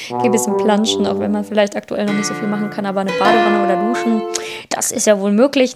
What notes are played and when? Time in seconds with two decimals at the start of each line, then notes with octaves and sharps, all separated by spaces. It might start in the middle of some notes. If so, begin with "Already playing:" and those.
0.10 B2
0.47 G3
0.85 G2
2.08 D3 F3
3.08 C#4 B4
3.25 A#3 D4 F4
3.95 A4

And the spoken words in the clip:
geh ein bisschen planschen, auch wenn man vielleicht aktuell noch nicht so viel machen kann, aber eine Badewanne oder duschen, das ist ja wohl möglich.